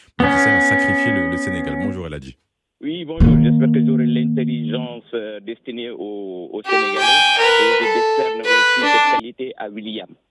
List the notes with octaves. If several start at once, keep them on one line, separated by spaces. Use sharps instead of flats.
B3 C#4
D#3 A#3
G4
G5 G#5
A#4 B4
A4
B4
D4